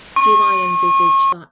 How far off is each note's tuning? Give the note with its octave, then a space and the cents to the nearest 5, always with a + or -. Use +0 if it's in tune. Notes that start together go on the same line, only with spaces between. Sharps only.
C#6 -35